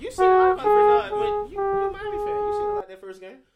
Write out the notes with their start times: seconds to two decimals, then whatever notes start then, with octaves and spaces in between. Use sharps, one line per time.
0.19 F#4
0.64 G#4
1.11 G#4
1.56 G4
2.02 G#4